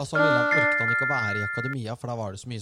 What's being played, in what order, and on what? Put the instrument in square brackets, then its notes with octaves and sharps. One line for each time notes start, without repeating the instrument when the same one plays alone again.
[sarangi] D4 [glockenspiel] F6
[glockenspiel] A6 C7
F6